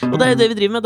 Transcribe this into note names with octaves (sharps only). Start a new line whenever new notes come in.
B2
D#3
C3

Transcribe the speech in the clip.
Og det er jo det vi driver med.